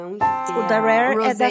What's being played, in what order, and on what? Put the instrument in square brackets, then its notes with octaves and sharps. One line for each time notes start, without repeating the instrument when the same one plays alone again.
[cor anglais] C4 [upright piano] A5